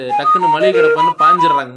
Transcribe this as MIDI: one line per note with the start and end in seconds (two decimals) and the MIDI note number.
0.10 0.22 80
0.24 0.39 87
0.41 0.55 82
0.60 0.72 75
0.73 0.97 70
0.97 1.11 83
1.19 1.35 87
1.38 1.57 83